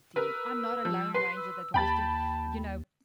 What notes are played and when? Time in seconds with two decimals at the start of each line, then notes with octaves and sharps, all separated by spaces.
0.16 A#4 B4 E6
0.85 F3
1.14 B4 C6 C7
1.37 E6
1.74 D#2 G5 A5 B5 A6